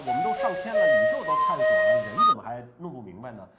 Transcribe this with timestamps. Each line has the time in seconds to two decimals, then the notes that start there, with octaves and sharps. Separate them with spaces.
0.07 F#5
0.38 C#5
0.73 D#5
1.28 C6
1.58 D#5
2.18 D#6